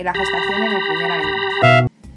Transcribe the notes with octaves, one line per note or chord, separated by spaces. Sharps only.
G4 A#5 B5
B2 E5 F5